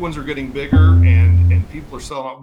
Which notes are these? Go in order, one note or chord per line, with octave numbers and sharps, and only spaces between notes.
F2 C4